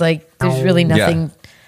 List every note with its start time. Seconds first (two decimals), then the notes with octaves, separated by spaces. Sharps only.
0.41 C3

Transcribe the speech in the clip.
Like there's really nothing.